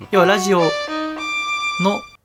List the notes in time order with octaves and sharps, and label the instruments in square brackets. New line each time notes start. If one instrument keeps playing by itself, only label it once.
[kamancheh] F#4
D5
D#4
D6